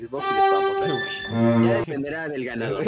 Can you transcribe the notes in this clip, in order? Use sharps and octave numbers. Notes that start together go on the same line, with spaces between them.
G4
A6
A#2